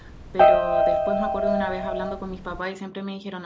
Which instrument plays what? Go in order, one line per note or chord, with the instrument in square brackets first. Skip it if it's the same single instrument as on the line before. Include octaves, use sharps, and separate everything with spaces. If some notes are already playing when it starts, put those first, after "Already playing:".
[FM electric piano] D#5 E5 G5